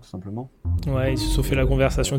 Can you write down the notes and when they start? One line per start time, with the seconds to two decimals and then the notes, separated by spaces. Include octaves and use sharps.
0.65 F2
0.77 A#1
0.94 A2
1.08 D#4
1.23 F#1
1.37 C#2
1.60 G1
1.74 B1
1.90 G1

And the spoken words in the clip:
tout simplement. Ouais, ils se sont fait Et- la conversation